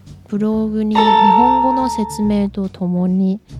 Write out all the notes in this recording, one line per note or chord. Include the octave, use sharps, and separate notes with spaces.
A4 A5 A#5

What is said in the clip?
ブログに日本語の説明とともに